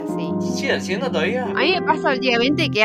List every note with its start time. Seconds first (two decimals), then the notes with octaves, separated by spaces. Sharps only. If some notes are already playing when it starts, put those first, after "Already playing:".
Already playing: G#3 D4 D#4
0.08 F3 F4
0.29 G2
0.49 B3
0.69 G2
0.89 F3
1.09 G2
1.29 B3
1.45 G4
1.49 G2
1.60 F4
1.69 F3 G4
1.89 B3 G4
2.10 G3
2.30 F2
2.50 C3